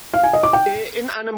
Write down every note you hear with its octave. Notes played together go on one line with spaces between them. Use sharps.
F5
G#5
D#5
D6
G5